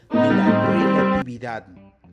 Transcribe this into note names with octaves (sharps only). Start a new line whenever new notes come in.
A2 B3 D#4
G3
A2 C4
G3
G3
G3